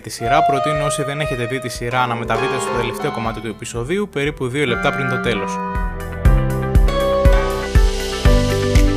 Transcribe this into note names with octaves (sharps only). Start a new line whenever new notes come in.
F5
D#5
D#5
B2 D3 A3
G#3 G4 A4 A#4 F5 G#5 C6 C#6
B3 A4 C5
E5 F#5 C6
F#3 G4 D5 F5 G5
B3 B4 D#5
C#5
B2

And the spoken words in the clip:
τη σειρά, προτείνω όσοι δεν έχετε δει τη σειρά να μεταβείτε στο τελευταίο κομμάτι του επεισοδίου περίπου 2 λεπτά πριν το τέλος.